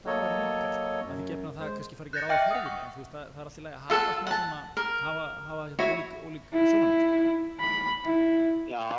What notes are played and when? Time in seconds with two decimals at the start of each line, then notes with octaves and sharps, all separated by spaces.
0.06 F#3 A#3 A4 C#5 D#5
1.05 F#2
1.60 G#3 C5
2.13 F#6 G6 A6 A#6 C#7
2.29 D#5 E5 G5 F6 F#6 C#7
2.51 F#5 D#6
2.66 C#6
3.90 F4 A4 F#5 A5
4.27 F#5 A5
4.77 A#4
5.79 E4 F#4 C#5
6.53 E4
7.61 B5
8.05 E4